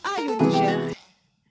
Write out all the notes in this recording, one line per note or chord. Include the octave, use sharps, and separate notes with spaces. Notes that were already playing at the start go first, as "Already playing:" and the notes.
A#4
A4
C3 E3 G#3 B3 G#4
G4
F#4